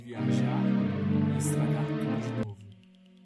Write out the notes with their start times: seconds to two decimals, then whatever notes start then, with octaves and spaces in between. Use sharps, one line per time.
0.13 C3 G3 A#3 D#4
0.76 G2 D3 A3
1.40 D#2 D3 A3 D#4
2.03 A#2 A3 C4